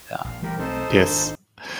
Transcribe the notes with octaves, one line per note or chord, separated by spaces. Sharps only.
A#1 F5
E3 G3 A3 G4 A#4
B1 A3 C4 D#4 A4 C5
G#1 D4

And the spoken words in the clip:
Ja. Yes.